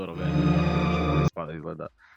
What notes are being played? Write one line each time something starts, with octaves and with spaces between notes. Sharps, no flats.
D#2 D3 F3 D#6
D6